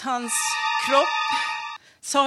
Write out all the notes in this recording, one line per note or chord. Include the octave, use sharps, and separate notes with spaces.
A5 A#5 D6 D#6